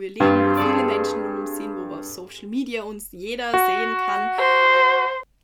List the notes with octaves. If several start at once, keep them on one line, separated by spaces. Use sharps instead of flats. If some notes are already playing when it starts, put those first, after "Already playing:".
G2 C4 F4 G4
G#4 A4 D5
F#4
C5